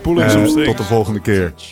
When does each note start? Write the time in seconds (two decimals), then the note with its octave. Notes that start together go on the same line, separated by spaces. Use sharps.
0.16 B3
0.21 A3
0.27 C4
0.32 D#4